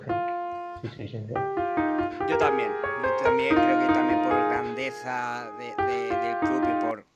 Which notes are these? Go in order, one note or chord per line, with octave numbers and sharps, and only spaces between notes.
F4
G4
F4
D#4
F4
G4
A#4
G#4
C#5
C5
A#4
D#4
F4
D#4
F4
G#4
G4
F4
D#4
F4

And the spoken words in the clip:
Genk, si soy sincero. Yo también, yo también creo que también por grandeza del club y por,